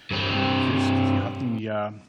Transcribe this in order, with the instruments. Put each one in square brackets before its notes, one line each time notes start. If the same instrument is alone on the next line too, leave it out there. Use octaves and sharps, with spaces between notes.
[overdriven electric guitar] G2 C4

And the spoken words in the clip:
äh, Wisk. Sie hatten ja